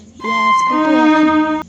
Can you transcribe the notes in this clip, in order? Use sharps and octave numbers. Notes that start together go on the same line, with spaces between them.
C6
D#4